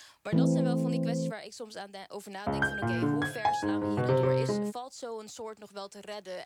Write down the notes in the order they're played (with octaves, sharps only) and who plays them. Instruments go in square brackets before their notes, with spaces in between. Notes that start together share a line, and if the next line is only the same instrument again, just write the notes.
[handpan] E3 A3 C4
[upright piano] C#2
G6
A#2
D3
G#6
G#5
G#2
G#2
B2
C3
C3
G#3